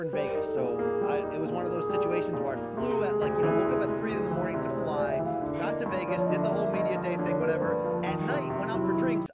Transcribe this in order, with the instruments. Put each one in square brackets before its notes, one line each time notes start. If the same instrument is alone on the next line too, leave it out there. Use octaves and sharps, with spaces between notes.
[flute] B4
[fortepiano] G3 [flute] C5
[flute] A#4
[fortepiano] D#4
[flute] A4
[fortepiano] A#2
[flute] G#4
[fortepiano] A#3
G3
D#4
[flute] G4
[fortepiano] A#2 [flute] G#4
[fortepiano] A#3
G3
D#4
A#2
A#3
[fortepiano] C3 [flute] G#4
[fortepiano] G#3
D2
E3
C3
G#3
D2
E3
C3
[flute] C#5
[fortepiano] G#3 [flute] C5
[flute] D5
[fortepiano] D2
[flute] E5
[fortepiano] E3
[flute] F5
[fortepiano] D3
[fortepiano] A#3 [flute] D#5
[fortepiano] G2
[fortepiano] F3 [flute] C#5
[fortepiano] D3 [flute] D#5
[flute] E5
[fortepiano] A#3
[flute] E5
[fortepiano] G2 [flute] D#5
[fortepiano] F3
[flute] C#5
[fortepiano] D3
[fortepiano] A#3 [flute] B4
[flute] C5
[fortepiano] G2
[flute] B4
[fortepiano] F3
[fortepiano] D#3 [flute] A#4
[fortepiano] C3
C3
[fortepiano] F#3 [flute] E4
[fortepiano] D#3